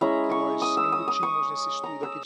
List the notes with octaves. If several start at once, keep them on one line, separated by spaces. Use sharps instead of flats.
G#3 C#4 E4 A#5
C#6
D#6
E6
D#6
D#6
C#6
A#5
E6